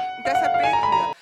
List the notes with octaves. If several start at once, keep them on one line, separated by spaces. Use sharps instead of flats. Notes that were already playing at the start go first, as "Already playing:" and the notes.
Already playing: F#5
F5
F#5
F5
F5
G#5
A#5
B5
A#5